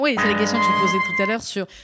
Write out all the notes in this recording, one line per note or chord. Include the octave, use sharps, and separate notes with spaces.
G2 G#3
C6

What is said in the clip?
Oui, c'est la question que je vous posais tout à l'heure sur